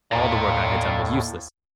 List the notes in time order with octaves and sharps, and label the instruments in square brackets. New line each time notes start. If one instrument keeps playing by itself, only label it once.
[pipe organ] D#2 A2 [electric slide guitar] D5 F5 A#5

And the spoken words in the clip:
All the work I had done was useless